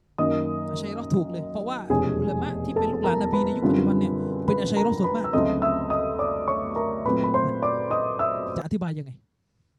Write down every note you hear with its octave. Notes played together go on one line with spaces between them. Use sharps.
F#2 D#3 F#3 A#3 D#4 D#5 D#6
F1 E2 B2 G#3 C#4 G#4 G#5
A4 A5
A#4 A#5
B4 B5
F#2 D3 G3 C4 F4
B4 B5
A#4 A#5
B4 B5
E6
D2 C#3 F#3 A3 C4 D#5 D#6
E5 E6
D#5 D#6
D5 D6
C#5 C#6
A#4 A#5
A#2 F#3 A3 C4 B4 B5
B5
C5 C6
D5 D6
D#5 D#6
E5 E6